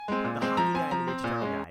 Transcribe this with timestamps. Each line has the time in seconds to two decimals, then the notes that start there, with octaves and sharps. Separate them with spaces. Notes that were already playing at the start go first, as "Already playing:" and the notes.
Already playing: G#5
0.08 G#3 C4
0.24 A#2
0.41 G#3 C4
0.57 F3 A#5
0.74 C4 G#5
0.91 F3 A#5
1.08 C4
1.24 A#2
1.42 G#3 C#4